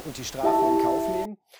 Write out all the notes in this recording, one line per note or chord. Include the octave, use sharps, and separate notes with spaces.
E4 G4 E5 A5